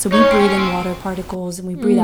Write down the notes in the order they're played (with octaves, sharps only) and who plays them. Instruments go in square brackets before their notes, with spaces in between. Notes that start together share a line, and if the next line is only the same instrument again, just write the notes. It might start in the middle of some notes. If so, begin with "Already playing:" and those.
[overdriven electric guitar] D#4 [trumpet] C#5
[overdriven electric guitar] C#4
C4
C#4
C#4
C4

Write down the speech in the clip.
So we breathe in water particles and we breathe mm.